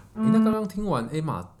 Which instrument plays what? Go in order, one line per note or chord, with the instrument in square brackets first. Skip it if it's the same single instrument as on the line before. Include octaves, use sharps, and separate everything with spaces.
[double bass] A3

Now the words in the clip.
欸，那刚刚听完 Emma